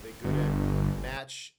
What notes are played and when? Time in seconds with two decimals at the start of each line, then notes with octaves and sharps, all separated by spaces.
0.24 G1